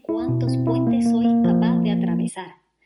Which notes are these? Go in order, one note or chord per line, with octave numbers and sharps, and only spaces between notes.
E4
B2
C4
E4
A#3
A#3
A#3
F3